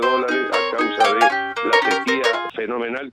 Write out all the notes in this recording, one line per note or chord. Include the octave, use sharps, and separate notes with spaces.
C4 C5
D#4 G#4
C4 A#4 C#5
D#4 G#4
G5
A#3 C#5 F5
F5 G#5
C#4 G4
A#3
A#4 C#5
C#4 G4
A#4
C4 A#4
A#4 C#5
F4 G#4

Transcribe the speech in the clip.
dólares a causa de la sequía fenomenal